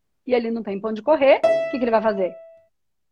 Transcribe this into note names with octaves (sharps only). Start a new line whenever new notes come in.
E5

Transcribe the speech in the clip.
e ele não tem pra onde correr, o que, que ele vai fazer?